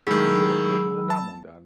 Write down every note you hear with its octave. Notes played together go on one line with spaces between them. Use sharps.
A2 D#3 F#3 G#3 B5 E6
A5